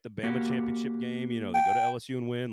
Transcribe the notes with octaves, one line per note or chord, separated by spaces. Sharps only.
A#3 F#4 G4
G5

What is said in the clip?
The Bama championship game, you know, they go to LSU and win.